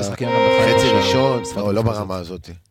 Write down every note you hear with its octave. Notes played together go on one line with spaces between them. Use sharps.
C4 A#4